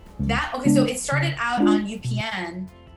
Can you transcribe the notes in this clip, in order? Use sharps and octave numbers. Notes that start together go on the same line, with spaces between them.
C#2
C#3 G#3 B3 D4
C#3
G#3 D4 F4
B2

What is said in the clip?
that okay. So it started out on UPN,